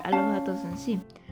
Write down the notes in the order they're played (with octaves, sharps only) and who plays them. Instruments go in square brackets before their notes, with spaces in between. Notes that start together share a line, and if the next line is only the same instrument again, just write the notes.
[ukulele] C#4 F5 A5